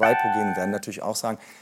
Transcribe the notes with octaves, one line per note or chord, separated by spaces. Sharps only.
F#5 G5 A5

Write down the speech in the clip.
Vipo gehen und werden natürlich auch sagen,